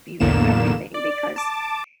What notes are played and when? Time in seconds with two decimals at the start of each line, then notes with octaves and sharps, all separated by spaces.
0.20 B1 E2 A2 D3 A#3 E7
0.94 D5
1.36 A5 D6